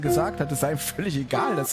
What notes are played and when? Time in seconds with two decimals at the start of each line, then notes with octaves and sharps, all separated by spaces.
0.05 D#1 F4 B4 F5
1.33 F4 G4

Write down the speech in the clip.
gesagt hat, es sei völlig egal, dass